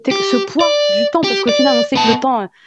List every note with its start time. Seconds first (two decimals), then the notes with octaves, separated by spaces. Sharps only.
0.11 G4
0.61 D5
1.24 G4
1.49 D5
1.95 B3 A5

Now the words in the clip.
ce poids du temps, parce qu'au final on sait que le temps, euh,